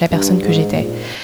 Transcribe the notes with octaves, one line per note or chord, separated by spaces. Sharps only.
G2
G#2
A#2